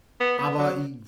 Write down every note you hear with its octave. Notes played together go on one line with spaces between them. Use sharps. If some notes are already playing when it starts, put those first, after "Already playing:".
B3
B3
F#3